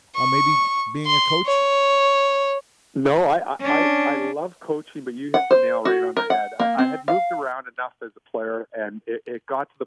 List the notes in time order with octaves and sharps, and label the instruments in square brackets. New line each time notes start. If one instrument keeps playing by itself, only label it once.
[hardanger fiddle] C#6
C6
C#5
[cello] C#4 D4
[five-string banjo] F#5
C5
F#4
A#4
F#5
A#3
C4
F5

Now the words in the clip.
on maybe being a coach? No, I, I I love coaching, but you hit the nail right on the head. I, I had moved around enough as a player, and it, it got to the